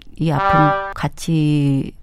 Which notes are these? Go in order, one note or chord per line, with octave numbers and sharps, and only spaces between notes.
G3